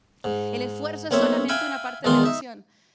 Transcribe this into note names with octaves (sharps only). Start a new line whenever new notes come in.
G#2
B1 A#3 C4 C#5 E5
E5 F5 G5 G#5 B5
E2 B2 D#3 G#3 F4 C6
D#4 E5